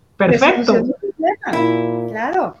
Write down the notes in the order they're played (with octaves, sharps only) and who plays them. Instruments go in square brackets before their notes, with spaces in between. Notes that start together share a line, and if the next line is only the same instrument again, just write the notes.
[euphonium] A#2 [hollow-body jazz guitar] E4